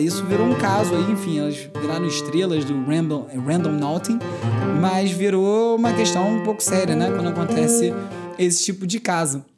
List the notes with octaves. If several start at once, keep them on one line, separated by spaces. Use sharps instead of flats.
G3
F3
D3
A#2
F3
G3
D3
C3
C3
G3
G3
G3
F3
D3
A#2
C3
F3
G3
F3
G3
A#3
G3
G3
G3
A#3
G3
F3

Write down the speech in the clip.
Isso virou um caso aí, enfim, elas viraram estrelas do random, random Naughting, mas virou uma questão um pouco séria, né? Quando acontece esse tipo de caso.